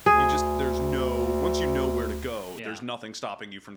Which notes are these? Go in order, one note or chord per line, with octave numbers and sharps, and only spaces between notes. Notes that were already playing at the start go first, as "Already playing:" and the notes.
D2 G#4